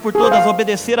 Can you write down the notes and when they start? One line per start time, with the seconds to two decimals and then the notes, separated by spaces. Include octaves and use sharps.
0.15 G#4
0.23 C5
0.31 F5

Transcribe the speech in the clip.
por todas obedecer